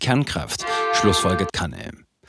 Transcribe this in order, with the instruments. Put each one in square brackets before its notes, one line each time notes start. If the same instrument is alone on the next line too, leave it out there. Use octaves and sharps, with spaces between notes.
[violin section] F4 A4 [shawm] G4